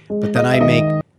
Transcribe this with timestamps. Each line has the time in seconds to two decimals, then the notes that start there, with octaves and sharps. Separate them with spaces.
0.10 G#3
0.36 G#3 D#5
0.53 E5
0.61 D#3 D#5